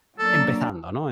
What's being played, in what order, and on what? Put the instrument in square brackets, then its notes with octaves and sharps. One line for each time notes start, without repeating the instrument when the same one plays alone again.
[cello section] F#3 A#3 D4 [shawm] A4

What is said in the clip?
empezando ¿no?